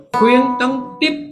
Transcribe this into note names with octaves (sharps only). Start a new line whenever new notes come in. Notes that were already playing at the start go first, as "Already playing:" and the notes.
B3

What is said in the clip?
khuyến tấn, tiếp